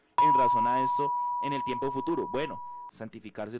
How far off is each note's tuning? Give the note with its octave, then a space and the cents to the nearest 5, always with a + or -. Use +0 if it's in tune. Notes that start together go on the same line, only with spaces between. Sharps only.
B5 -25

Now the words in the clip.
en razón a esto en el tiempo futuro? Bueno, santificarse